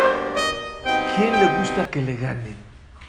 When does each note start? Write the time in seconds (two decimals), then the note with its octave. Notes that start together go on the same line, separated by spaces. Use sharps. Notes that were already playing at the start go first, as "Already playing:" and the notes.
Already playing: B2 G3 A#3 D4
0.36 D#5
0.84 B2 G3 C4 D#4 G5
1.32 G5